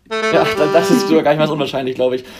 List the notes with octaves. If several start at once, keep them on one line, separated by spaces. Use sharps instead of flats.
A3
A3
G3
A3
G3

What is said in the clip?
Ja, das ist sogar gar nicht mal so unwahrscheinlich, glaube ich.